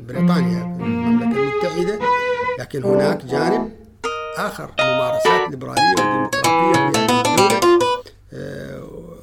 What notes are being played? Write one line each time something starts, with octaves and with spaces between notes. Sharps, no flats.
F3
A#3
G#4
B4
E2 D3 G3
B2 E3 B3
A#4 D#5
D#5 F5 A#5
F#4 A4 A#4 D5 B5
G#5
G#2
C#5
E3
C#3
A3
B3
D4
G3
G3
F4
B4